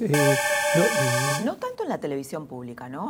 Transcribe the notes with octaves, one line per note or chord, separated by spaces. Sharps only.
D5 G#5 A5 C#6 G6 A6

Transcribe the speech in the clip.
Eh, eh, no tanto en la televisión pública, ¿no?